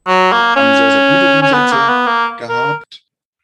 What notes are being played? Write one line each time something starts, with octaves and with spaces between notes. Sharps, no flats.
F#3
A#3
C#4
C#4
B3
A#3
B3
A#3
A#4